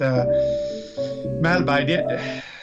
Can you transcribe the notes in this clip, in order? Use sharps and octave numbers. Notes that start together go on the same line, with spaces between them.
C2 D5
A3
A3
C3 C#5
C2
C3
A3 D5
D#5
C3 E5